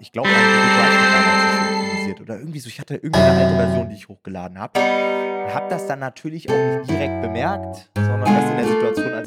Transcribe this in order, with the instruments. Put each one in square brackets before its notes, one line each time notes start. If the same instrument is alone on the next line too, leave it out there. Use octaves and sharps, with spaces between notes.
[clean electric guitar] G3 [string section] G#3 A4 C7 [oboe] C4 [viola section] C5 D5 A#5
[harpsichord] F#2 C3 D#3 E4
[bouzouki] G3 B3 D#4
[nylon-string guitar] C3 A4
F#2 E4
G#2
B2 D3 G#3 F4 F#5 G#5
A3 A#3 F4 A4
D#4